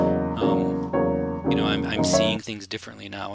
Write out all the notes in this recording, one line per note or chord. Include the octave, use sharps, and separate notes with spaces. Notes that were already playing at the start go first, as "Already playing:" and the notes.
Already playing: E2 C#3 F#3 A#3 D#5
E2 C#3 F#3 A#3
E2 C#3 F#3 A#3 C#5
E2 C#3 F#3 A#3
F#2 D#3 A#3 D#5
C#5 E5